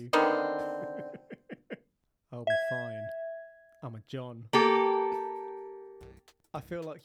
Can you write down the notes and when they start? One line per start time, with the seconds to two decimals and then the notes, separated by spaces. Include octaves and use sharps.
0.13 D3 D#3 B3 C4
2.47 E5 G#6
4.53 A#3 G4 A4